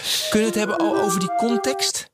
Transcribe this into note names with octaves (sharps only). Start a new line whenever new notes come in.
D#5
F4
B4
E4
G4
D6
F5
G4
G4